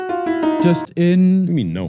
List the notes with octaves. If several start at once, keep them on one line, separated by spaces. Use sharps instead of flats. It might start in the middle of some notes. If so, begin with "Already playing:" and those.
Already playing: F#4
F4
E4
D#4
D#4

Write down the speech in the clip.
just in I mean no?